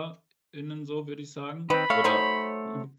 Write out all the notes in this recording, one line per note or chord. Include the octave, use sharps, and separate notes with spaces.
D#3 C4 B4 B5
A3 C#5 F5
F#3 D#4 C5